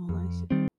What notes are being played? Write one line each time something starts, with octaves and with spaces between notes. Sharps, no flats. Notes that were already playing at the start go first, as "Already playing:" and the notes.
F2
D#3 G3 C4